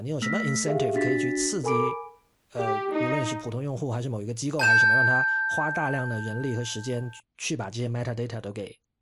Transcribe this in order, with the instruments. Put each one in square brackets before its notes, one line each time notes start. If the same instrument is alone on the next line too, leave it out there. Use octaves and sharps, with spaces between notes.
[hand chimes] A3 E6 F6 A#6 B6
G4 G#4 E5 F5
D4 F#4 A6 B6
A4 A#4 G#5 B5 D6 D7
[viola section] G4
D#4
[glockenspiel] A5 G6 E7